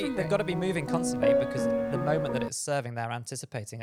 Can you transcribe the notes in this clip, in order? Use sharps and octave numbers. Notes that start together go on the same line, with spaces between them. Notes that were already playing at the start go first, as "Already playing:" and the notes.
Already playing: D#4 B4
D#3
F#3
B3
C#4 C#5
A#2
F3
A#3